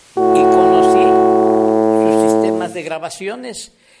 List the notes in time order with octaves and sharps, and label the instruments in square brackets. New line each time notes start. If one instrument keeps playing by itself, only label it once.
[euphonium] A2 [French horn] F#4